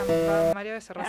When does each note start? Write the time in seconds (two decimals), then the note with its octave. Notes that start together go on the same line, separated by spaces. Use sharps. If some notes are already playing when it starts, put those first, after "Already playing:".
Already playing: B4
0.09 E3